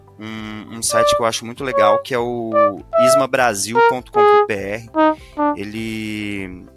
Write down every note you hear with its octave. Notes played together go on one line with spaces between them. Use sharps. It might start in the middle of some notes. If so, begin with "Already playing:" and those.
D5
C#5
D5
E5
A#4
G#4
D#4
D4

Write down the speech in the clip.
um, um site que eu acho muito legal, que é o ismabrasil.com.br. Ele